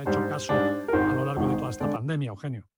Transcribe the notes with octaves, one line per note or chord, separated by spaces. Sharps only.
G#2 G3 D4 C5
G#2 G3 D4
A#4
G#1 G#2 D#3 C5
G#1 G#2 D#3
D3 G#3 D5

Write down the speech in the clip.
ha hecho caso a lo largo de toda esta pandemia, Eugenio.